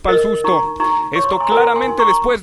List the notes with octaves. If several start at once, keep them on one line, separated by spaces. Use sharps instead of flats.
A#4 D#5
D#4 A#5 C#6
D#4 A#5 C#6
C#5 C#6
C6
A#5
G#5 C6
A#4 G5 A#5
G#5 C6
D#4
A#5 C#6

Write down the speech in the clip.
para el susto. Esto claramente después